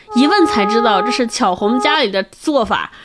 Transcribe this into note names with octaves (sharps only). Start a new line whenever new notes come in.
G#4
G#4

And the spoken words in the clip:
一问才知道这是巧红家里的做法。